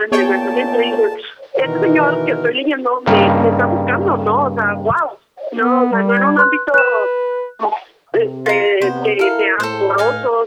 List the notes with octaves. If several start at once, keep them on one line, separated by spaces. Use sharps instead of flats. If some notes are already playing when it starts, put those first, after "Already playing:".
A#2 B3 G#4 C#5 G5 A5
B2 D#3 E3 A#4
G2 C#3 G3 A#3 D#4
B3
G3
G#6
B4 C6 F#6
B4 F#6 E7
C3
F4 A#5
C3 B3 C5
E4 A4 A#4 F5
A2 A4 C5
D#4 F5 G#5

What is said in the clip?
en primer semestre y dices, este señor que estoy leyendo me, está buscando, ¿no? O sea, wow, no, o sea, no en un ámbito este de, amoroso,